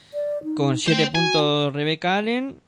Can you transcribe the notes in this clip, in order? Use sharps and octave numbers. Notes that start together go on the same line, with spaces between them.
D5
D#4
A3 C5 G5
F#4 G#5